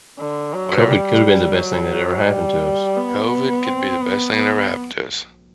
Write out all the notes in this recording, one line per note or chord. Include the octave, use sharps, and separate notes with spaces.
D3
F#3
G3
F#3
G3
B3
C4
B3
B3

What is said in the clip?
Whatever. COVID could have been the best thing that ever happened to us. COVID could be the best thing that ever happened to us.